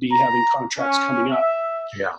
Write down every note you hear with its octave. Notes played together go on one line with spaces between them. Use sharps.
A#5
C#4
E5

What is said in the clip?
be having contracts coming up. Yeah.